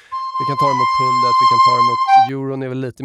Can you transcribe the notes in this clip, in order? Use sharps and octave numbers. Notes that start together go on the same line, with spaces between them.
C6
C6
C6
B5
C6
G5